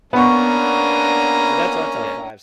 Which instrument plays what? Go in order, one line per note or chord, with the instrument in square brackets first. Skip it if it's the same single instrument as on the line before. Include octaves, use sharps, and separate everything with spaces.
[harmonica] A#3 C#4 [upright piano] B3 C#6 [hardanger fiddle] D4 A#5